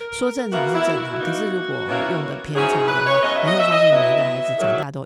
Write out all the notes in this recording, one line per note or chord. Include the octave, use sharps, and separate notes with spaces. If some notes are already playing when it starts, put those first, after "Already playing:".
Already playing: A#4
B2 A#3 E4 F#4
E4
F#4
B2 A#3 D#4
B2 A#3 C#4 E4
G#2 F#3 C#4 E4 G#4
G#4
B4
C#5
B2 F#3 C#4 D#5
E5
D#5
E5
D#5
B2 F#3 B3 E4 E5
E2 D#3 F#3